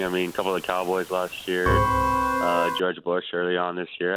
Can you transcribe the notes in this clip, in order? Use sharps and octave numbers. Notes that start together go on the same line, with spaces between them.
C2 G#2 C4 B4 C5 C#6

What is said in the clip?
I mean, a couple of the Cowboys last year, uh George Bush early on this year.